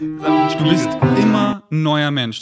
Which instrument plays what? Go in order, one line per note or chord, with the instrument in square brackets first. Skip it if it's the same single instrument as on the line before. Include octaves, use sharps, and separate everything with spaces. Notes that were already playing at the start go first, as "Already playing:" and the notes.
Already playing: [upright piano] D#3
[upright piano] D#3 [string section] E4 G4
[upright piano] D#3 [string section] C4 E4
[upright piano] C3 [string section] B3 D#4